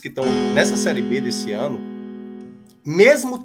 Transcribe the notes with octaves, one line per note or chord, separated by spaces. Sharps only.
B2 G#3